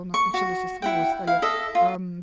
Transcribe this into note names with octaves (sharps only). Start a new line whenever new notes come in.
C#6
F#4
E4 F#5 G5
E4 F5
A4 D#5 E5
F4